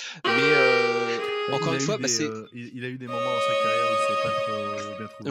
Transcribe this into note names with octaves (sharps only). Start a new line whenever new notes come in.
G4 A#4
G#4
C#5 D#5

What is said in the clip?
Mais euh, Bah, Encore une fois, des, bah, c'est- euh, il, a eu des moments dans sa carrière où il s'est pas trop bien trouvé.